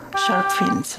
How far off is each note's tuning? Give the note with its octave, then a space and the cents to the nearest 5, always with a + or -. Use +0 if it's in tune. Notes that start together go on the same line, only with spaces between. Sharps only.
G4 +0 G5 +15